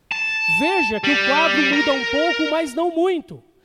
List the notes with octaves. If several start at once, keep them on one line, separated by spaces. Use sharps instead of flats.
A5
G3
A#4